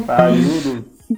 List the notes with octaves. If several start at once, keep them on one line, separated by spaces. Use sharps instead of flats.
F3 D#5